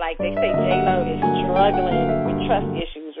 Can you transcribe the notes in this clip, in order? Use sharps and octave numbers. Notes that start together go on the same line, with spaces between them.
G2 D5
E5
D#5
D3 F#3 A#3 E5
F#5
G2 F#5
D3 F#3 A#3 G#5
G2 G5
F#5
D3 F#3 A#3 F5
E5
G2
D3 F#3 A#3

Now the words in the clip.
Like they say, J Lo is struggling with trust issues.